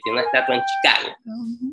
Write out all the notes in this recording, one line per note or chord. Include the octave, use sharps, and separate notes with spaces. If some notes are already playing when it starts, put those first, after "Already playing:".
C6
A#4
G#5
G5